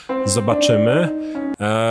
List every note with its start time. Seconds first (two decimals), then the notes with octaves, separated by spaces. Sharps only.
0.09 C4
0.51 D4
0.93 D#4
1.35 C#4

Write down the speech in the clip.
Zobaczymy. E,